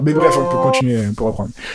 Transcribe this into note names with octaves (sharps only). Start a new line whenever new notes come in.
A#4
F4 C5
F3
C4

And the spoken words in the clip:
Mais bref, on peut continuer pour reprendre.